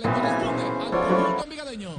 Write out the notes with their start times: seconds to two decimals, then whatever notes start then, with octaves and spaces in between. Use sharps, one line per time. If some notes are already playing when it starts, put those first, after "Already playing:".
0.04 B1 A#2 E3 B3 C4
0.23 C#3 G#5
0.47 C#4 C5
0.92 F3 F4 F#4 A4 C#5 D5
1.07 F3 F#3 A3 C#4 F#4 B5